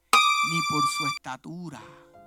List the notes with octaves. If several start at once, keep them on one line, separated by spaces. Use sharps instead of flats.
D6 D#6 D7